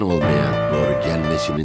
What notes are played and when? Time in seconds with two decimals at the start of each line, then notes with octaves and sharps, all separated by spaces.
0.10 C5
0.21 A1 A2 E3 D5
0.53 D5
0.73 C5
0.83 D5
1.04 E5
1.24 D5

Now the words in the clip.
olmaya doğru gelmesinin